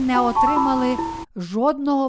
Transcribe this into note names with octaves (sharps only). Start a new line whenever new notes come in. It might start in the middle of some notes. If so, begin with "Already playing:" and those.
Already playing: C#4
F#4 G5 B5
A5 C#6
E6
E4 B5 D6
E4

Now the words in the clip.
не отримали жодного